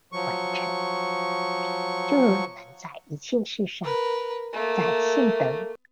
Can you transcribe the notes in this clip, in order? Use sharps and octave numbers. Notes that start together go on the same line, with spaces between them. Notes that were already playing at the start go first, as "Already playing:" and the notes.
F3 F#3 C#6
A#4 B4
A3 A#3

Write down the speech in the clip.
完成。就如你们在一切事上，在信德、